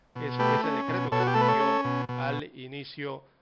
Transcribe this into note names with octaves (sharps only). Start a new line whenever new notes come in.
B2
A3 G4 B4
C#4
B2
B2 A4 C#5
F#4
G4
A3 A4
B4
A4 C#5
C#4
B2
B2